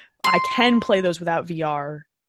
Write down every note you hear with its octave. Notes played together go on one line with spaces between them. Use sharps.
C6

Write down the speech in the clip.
I can play those without VR